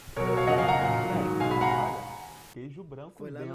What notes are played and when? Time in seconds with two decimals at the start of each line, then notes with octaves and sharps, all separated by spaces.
0.16 B2 A#4 C#5
0.20 F#3
0.27 A#4 C#5
0.37 C#5 F5
0.47 F2 C#3 F3 D#5 F#5
0.58 F5 G#5
0.68 F#5 A#5
0.79 A#2 F#3
1.10 G#2 D#3 F#3
1.40 B2 G#3 F5 G#5
1.51 G#5 B5
1.61 F#5 A#5